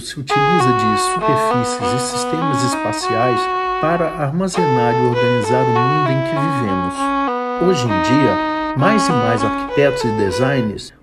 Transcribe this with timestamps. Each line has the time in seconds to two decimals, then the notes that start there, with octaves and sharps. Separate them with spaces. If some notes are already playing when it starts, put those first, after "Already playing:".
0.29 G#4
0.60 F#4
1.21 A3
1.51 B3
1.81 B3
2.12 B3
2.42 C#4
2.72 D#4
3.03 F#4
4.54 A4
5.15 B4
5.46 A4
5.76 F#4
6.06 E4
6.36 C#4
6.67 C#4
6.97 C#4
7.27 B3
7.88 D#4
8.79 C#4
9.10 B3
9.40 C#4
9.70 B4
10.00 A4
10.31 B4